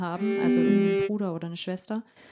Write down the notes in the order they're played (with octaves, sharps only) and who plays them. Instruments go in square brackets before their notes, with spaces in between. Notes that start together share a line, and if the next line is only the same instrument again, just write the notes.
[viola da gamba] G3
[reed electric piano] B3
G#3